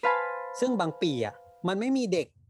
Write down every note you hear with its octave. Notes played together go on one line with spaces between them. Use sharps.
B4 C5 F5 G#5 A5 B5